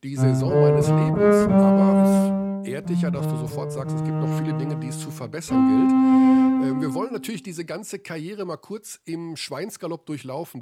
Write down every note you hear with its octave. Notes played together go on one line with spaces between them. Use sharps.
C3
D3
D#3
G#3
G3
F3
D#3
D3
D#3
C4